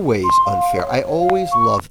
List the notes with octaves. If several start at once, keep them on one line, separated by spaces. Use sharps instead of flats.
C6
F5
C#5
F5
C#6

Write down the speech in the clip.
ways unfair? I always love